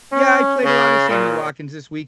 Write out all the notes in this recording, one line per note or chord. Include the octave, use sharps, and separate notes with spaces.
C#4
C#3
A#2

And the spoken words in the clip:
Yeah, I played a lot of Sammy Watkins this week.